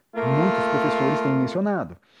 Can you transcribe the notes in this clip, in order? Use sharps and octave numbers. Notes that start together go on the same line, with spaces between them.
A3 A#3 F4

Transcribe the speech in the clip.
muitos professores têm mencionado.